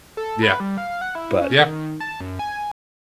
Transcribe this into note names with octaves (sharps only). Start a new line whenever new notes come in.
A4
B4
G3
F5
F#5
E4
C#4
D#3
A5
F#2
G#5